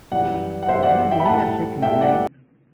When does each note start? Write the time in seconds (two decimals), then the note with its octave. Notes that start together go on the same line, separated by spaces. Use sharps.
0.12 F#2 E3 G3 D5 F#5
0.63 F#5
0.69 F#2 E3 G3 C5 E5
0.83 D5 F#5
1.11 E5 G5
1.20 B5
1.25 A2 G3 F#5 A5
1.82 A2 E5 G5
1.86 G3
2.01 D5 F#5